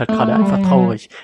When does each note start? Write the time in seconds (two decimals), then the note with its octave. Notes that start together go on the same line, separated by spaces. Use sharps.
0.09 A3
0.41 G3
0.64 F#3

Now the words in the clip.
halt gerade einfach traurig.